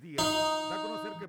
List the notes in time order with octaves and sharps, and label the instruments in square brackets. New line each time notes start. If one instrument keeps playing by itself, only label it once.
[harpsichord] D#4